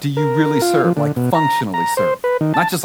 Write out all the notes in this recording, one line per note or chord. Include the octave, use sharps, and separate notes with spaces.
A#4
F4
F3
D3
B2
A#5
A#5
C5
B4
D#3
A5